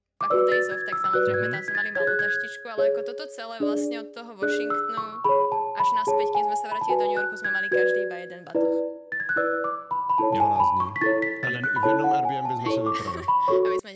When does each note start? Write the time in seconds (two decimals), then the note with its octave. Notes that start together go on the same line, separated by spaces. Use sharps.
0.21 D6
0.30 F#4 B4 D5 E6
0.52 A6
0.71 G#6
0.93 E6
1.04 E6
1.13 F#4 B4 D5 F#6
1.34 G#6
1.54 B6
1.68 G#6
1.75 A6
1.95 G#4 C#5 G#6
2.07 F#6
2.19 G#6
2.78 G#4 C#5
3.60 D4 G#4 D5
4.42 D4 G#4 D5 F#6
4.70 E6
4.97 C#6
5.24 G#4 C#5 B5
5.52 A5
5.80 B5
6.07 G#4 C#5 A5
6.35 G#5
6.71 B5
6.81 A5
6.89 F#4 B4 D5 G#5
7.17 F#6
7.45 G#6
7.71 F#4 B4 D5 G#6
8.55 E4 B4 D5
9.12 A6
9.20 G#6
9.29 F#6
9.36 E4 B4 D5 E6
9.64 D6
9.91 B5
10.09 B5
10.18 E4 A4 C#5 A5
10.33 A5
10.40 G#5
10.56 A5
10.60 B5
10.80 C#6
10.96 B6
11.01 E4 A4 C#5 A6
11.22 B6
11.43 A6
11.64 F#6
11.76 B5
11.83 E4 A4 C#5 A5
12.04 F#5
12.25 G#5
12.45 A5
12.66 E4 A4 C#5 C#6
12.86 D6
13.08 C#6
13.28 B5
13.48 F#4 A4 C#5 C#6